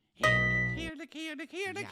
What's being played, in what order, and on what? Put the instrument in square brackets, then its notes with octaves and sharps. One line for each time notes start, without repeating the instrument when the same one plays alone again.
[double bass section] B1 [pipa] D#5 [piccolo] B6